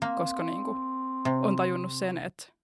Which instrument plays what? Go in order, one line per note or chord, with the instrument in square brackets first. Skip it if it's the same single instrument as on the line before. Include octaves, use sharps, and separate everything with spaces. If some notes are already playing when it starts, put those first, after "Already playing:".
[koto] A#3 [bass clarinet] C4
[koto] C3